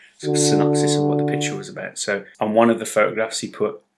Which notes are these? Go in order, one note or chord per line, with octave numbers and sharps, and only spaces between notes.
D3 F#4